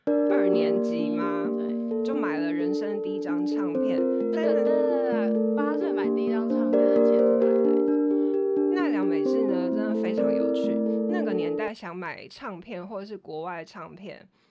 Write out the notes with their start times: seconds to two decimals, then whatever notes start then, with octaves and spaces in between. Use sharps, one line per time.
0.07 D4 A#4 D5
0.30 G4
0.53 A#3
0.76 A#3
0.99 D4
1.22 G4
1.45 A#3
1.68 A#3
1.91 A4
2.13 D4
2.37 D4
2.60 A4
2.83 A4
3.06 D4
3.29 D4
3.52 A4
3.75 C4 C5
3.98 F4 A#4
4.20 A3 A#4
4.44 A4 A#4 D5
4.66 C4 A#4 D5
4.90 F4
5.12 A3
5.35 A4
5.58 D4
5.81 G4
6.04 A#3
6.27 A#3
6.50 D4 C5
6.73 G4 A#4 D5
6.96 A#3 A#4 D5
7.19 A#3 C5
7.42 G4 A#4
7.65 D4
7.88 D4
8.11 G4
8.34 G4
8.57 D4
8.80 D4
9.03 G4
9.25 C4 C5
9.49 E4
9.72 A3
9.95 A4
10.18 C4 A#4 D5
10.41 E4
10.64 A3
10.86 A4
11.09 D4
11.32 A4